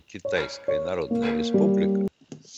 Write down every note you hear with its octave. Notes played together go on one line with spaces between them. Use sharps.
C#5
C#5
A#3
G3